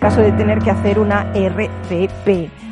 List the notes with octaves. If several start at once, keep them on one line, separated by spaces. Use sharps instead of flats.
F#1 A2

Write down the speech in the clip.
caso de tener que hacer una RCP.